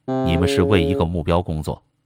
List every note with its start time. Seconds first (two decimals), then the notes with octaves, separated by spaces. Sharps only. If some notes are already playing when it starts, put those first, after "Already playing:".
0.08 C3
0.40 C#3
0.72 C#3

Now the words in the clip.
你们是为一个目标工作，